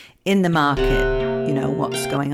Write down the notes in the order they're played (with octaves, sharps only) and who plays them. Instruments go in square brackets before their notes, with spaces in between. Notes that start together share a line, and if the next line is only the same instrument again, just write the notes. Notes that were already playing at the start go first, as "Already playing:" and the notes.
[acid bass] D3
[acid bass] D1 [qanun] C3 F#5
[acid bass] A#3
[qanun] F5 G5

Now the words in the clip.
in the market you know, what's going